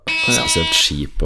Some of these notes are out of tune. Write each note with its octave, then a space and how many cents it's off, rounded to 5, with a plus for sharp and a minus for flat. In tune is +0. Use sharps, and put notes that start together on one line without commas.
E4 -35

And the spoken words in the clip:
Men ja. Spesielt skip